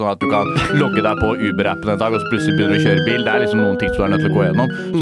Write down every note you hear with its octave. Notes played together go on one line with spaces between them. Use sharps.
C#3 C#6
D6
E3 D#6
E6
G3 F#6
F6
E3 E6
D#6
C4 F6
G3
E3
E3
G#3 E6
F6
D#3 G#6
G6
D#3 F#6
G6
B3 G#6
G6
G#3 F#6
G#3
B3
B3
D#3 G6
G#6
G6
F#3
A#3 G#6
F#6
F#3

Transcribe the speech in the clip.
sånn at du kan logge deg på Uber-appen en dag, og så plutselig begynner å kjøre bil. Det er liksom noen ting som du er nødt til å gå gjennom. Så